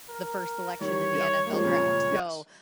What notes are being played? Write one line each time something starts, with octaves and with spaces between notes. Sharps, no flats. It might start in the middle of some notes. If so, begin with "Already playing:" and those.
A#4
D#3 G3 C#5
A#3
F3 G#3 C#5
A#2 C#3